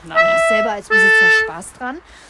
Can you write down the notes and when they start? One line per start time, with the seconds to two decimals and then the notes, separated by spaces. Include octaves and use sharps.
0.16 E5
0.91 A4